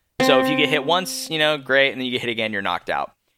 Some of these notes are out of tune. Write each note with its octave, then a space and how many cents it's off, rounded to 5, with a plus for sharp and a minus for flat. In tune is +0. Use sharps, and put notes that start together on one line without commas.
C4 +0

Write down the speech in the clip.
So if you get hit once, you know, great, and then you get hit again, you're knocked out.